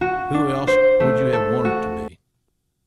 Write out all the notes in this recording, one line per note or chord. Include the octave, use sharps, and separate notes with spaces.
F#4
D4
C5
A3
A4
F#4